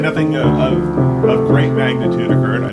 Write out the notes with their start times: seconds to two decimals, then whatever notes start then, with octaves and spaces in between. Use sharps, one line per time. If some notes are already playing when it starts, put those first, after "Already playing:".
Already playing: D#3 A3 C4
0.16 D#3
0.43 D2
0.70 F3
0.97 C3
1.23 A3
1.49 C3
1.76 A3
2.03 F3
2.29 C3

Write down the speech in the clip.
nothing of, of of great magnitude occurred. I